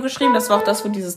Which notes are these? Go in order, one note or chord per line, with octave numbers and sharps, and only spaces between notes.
B4
A4